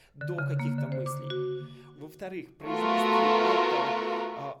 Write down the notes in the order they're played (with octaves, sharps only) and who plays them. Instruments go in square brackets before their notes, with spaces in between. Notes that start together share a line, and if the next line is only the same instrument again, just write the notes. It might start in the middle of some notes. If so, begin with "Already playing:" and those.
[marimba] D3
C#3
A#3
D3
C5
D6
F#4
[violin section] A3 B3 F4 F#4 A#4